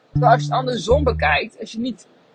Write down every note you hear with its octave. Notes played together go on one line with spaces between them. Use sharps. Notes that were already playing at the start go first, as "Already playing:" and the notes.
D3
D#2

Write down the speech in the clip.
Terwijl als je het andersom bekijkt, als je niet